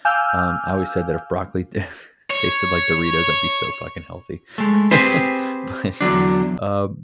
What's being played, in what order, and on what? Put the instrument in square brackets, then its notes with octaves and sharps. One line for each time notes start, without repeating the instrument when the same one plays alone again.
[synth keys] F5 G#5 D6 E6 F6 G6
[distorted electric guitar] C#5
[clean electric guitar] G#3 A3
C4 G4 G#4 B4 C5
E2 D3 F#3 D4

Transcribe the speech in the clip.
Um, I always said that if broccoli tasted like Doritos, I'd be so fucking healthy. but um,